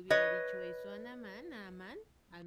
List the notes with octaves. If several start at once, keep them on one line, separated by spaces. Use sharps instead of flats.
B4 C#5 D#5